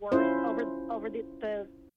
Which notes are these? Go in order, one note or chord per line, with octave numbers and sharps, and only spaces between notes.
C#4 E4 F4 C5